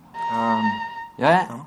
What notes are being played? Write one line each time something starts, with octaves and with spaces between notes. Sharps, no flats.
A#5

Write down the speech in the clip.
Eh, Ja, jeg,